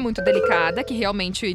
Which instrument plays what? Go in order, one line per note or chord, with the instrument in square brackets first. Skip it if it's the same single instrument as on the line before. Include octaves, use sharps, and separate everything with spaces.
[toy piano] C#5
C5
A4
B4
E5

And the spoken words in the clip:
muito delicada, que realmente